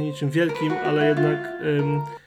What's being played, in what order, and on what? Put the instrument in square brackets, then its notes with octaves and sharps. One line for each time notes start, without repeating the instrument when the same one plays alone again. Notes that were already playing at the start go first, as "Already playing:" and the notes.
Already playing: [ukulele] C5
A#4
B4
F#4
F#4
E4
F4
A#4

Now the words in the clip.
niczym wielkim, ale jednak